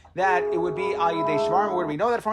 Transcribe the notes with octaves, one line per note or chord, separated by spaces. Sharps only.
C#3
F#2 F#4
G#2 G3 F5
E4
D3 G#3 A3 B5
B2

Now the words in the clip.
That it would be al Yidei Shvarim. Where do we know that from?